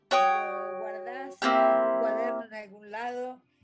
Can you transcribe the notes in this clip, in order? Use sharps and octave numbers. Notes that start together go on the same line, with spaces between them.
F#4 C#5 G5 D#6
A#3 C4 E4 G4